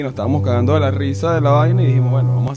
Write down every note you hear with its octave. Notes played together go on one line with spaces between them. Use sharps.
G2
B2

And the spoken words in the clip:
y nos estábamos cagando de la risa de la vaina y dijimos, bueno, vamos a